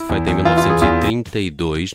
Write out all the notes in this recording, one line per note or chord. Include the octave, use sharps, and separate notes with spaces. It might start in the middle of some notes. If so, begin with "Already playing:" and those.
Already playing: E4
E2
E2
E3 F4
F4
E3
G#4
E2 F4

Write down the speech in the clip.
feita em 1932